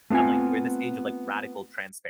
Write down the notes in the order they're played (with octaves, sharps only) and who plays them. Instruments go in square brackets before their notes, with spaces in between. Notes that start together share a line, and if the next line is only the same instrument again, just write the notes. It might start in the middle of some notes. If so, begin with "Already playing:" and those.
[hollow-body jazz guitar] A3 B3 C4 F4 G#5